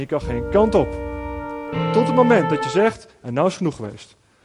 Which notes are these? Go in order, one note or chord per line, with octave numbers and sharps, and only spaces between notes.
D#1 B1 F2 D4 A#4
B2 E3 C4 A4 C5